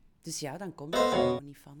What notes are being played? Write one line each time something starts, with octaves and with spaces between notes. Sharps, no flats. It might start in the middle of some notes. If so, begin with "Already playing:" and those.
B3 A4 C5 D#5 F5
B2 C#5 D#5 F5